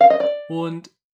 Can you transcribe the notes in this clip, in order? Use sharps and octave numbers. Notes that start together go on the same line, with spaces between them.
F5
D#5
D5